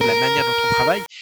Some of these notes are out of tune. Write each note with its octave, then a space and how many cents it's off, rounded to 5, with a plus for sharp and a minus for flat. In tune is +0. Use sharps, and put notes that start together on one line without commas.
A#4 +5